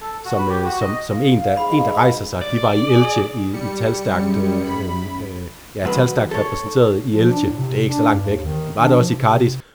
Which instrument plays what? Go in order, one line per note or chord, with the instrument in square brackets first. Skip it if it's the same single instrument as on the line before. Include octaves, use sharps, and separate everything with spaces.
[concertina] A4
F#4
B4
G4
F#4
D#5
[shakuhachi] F5
[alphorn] G#2 [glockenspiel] B5
[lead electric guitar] D5
[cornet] G#4
[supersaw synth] G3 C#7
[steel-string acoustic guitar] F#2 C#4 G#4
[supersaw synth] B5
[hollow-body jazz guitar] D#2 F#3 B4
A4 C#5
[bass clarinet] F3
D4
A2
C3
D4
G2
D#2
D#3
D4
F3
C3